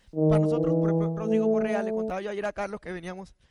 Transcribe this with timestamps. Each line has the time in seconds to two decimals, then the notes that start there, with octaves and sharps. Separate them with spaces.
0.15 D#3
0.52 E3
1.24 A3